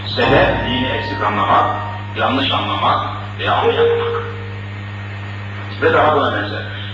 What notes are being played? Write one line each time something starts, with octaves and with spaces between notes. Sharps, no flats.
A#1 C3 A#5 A6
G#4 A#4